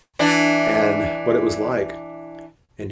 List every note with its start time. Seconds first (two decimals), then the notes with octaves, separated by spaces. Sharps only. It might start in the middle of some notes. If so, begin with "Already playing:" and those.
0.19 E3 D4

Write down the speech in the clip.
and what it was like. And